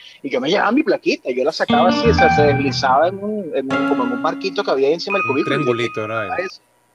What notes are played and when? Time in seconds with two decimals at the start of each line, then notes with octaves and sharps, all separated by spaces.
1.70 A#3
1.89 D4
2.05 E2
2.18 G5
2.37 B1
3.70 C#4 E5 F5
5.10 D#6 D#7